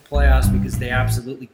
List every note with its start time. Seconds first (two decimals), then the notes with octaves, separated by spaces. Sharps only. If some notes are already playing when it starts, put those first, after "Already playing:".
0.14 B1
0.42 G2 B2
0.73 A#3
0.93 A1